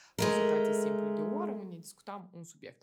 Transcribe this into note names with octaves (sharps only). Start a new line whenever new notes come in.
G#3 A3 A#4